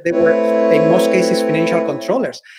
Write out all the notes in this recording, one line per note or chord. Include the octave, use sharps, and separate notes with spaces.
A3 C4 E4 B4 C#5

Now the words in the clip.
they were in most cases financial controllers.